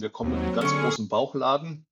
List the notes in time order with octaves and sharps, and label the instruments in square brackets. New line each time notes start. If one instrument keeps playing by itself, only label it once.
[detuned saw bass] D#2 [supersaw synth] F#3 [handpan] A#3 C4
[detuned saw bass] D3 [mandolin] C#4 C#6 [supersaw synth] G#4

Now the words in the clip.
Wir kommen mit einem ganz großen Bauchladen.